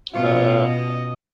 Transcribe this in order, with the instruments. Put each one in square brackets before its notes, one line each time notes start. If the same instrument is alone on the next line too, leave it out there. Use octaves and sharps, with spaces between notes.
[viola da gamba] B2 C#4 F#4 [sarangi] F4
[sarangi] D#5